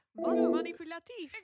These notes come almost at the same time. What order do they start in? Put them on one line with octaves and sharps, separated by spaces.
E4 F4 B3 A4